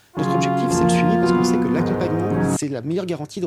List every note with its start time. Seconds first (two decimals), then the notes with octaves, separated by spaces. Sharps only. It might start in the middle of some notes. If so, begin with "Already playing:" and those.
0.16 C#3 F#3 C#4 F4
0.69 F2 F3 A#3 F4
1.23 B2 F#3 B3
1.77 G#2 D#3 G#3 D#4
2.30 C#3 F#3 C#4